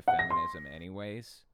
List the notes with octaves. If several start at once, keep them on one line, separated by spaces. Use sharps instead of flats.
F#5
A#6
C6